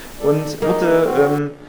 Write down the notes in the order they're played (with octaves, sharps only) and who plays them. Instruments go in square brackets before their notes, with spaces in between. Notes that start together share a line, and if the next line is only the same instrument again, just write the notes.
[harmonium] A4 D5
[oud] A#3 [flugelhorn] D#4 [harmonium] G#4 D#5
[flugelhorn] C4 [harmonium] F#4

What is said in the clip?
und wurde ähm,